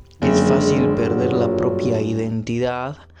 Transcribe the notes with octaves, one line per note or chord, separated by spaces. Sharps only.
F#1 D3 F3 G#3
G2 A#2 F#3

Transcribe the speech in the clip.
es fácil perder la propia identidad